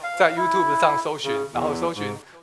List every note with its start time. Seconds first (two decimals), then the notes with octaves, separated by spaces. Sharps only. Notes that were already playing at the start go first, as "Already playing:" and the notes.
0.04 F5
0.37 E4
1.24 C#3
1.53 E2
1.95 G#2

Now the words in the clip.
在 YouTube 上搜寻，然后搜寻